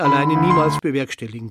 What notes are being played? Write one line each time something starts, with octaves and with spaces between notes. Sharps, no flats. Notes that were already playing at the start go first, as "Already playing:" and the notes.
D3 B5
D2
C6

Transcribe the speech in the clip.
alleine niemals bewerkstelligen